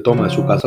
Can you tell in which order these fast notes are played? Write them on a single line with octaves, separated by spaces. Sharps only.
C#3 F#4 F3